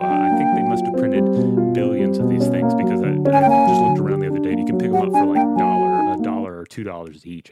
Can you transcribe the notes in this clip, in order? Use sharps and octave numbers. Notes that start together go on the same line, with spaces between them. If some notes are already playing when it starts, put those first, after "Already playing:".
Already playing: F#3 G5
D4
A#3
F#3
F4
C4
G3
B2
F4
C4
G3
B2
C#4
A#3
F#3
D3
C#4
G#5
G5
A#3 G#5
F#3
D3
G4
D4
A#3
F#3
G4 F#5
D4 G#5
A#3 G5
F#3 G#5
F#4
D#4
A#3